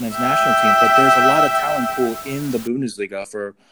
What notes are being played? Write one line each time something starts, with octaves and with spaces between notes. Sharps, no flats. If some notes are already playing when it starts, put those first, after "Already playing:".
E5 G5